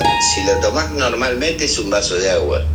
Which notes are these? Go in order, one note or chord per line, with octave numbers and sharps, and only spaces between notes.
G#5 A#5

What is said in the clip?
si lo tomás normalmente es un vaso de agua.